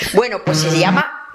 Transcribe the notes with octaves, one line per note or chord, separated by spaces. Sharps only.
D#3
F#3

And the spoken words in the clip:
Bueno, pues se llama